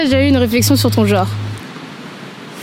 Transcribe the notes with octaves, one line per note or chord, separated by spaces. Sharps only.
F#2
G#2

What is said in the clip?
as déjà eu une réflexion sur ton genre?